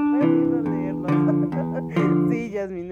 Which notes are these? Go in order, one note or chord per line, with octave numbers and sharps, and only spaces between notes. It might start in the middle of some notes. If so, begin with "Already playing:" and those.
Already playing: D4
C3 E3
E2
D3 F3
E2
D3 F3